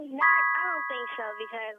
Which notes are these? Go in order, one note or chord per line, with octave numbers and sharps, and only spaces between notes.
B5 C#6 D#6 G#6 B6